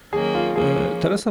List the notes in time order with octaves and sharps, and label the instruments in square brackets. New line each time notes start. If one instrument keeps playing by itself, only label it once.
[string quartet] D#3 F#3 A#3 C#4 [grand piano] G#4
[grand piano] F4
[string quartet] F3 A#3 C#4 [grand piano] G#4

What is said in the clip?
Teresa